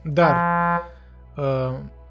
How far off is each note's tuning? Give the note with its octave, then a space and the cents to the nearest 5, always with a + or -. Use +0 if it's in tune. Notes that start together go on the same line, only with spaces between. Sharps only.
F3 -25